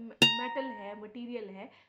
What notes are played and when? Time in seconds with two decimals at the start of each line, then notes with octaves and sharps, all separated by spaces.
0.22 A#5